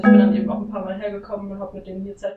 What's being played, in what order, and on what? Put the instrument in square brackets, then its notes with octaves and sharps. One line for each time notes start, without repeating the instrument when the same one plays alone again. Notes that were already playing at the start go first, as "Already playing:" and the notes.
[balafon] G#3 A#3 B4